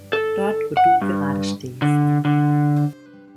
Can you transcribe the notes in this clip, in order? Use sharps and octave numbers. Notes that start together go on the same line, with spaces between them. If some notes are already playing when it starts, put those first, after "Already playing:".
A4
F#5
G2
D3
D3